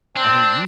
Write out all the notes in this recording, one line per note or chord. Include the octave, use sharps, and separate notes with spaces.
C4 D4